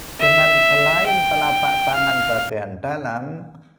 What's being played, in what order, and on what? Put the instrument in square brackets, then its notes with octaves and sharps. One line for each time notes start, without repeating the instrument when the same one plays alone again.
[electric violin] E5
G5
F5